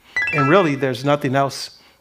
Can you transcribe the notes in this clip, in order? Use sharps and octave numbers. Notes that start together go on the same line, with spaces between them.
B6
G#6
E7
D7
E6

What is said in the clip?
And really, there's nothing else